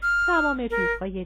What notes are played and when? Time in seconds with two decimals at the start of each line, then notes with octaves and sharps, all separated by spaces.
0.03 F6
0.70 A#4